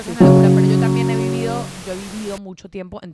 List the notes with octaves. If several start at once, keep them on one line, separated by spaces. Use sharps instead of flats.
C#3 F#3